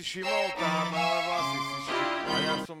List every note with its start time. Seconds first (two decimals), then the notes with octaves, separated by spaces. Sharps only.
0.22 C#5 G5 A#5 E6 C7
0.58 F3 D#4 E4 B4 D6 A6
0.93 E5 F5 G#5 C#6 E6
1.35 C#3 C6 D6
1.87 D4 E4 F4 G4 D#5
2.25 C2 D#3 F4 B5 G6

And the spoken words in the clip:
všimol, tá má nové vlasy, si si a ja som